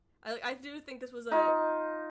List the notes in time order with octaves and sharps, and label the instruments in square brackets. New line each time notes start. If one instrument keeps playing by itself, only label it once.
[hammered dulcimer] D#4 F4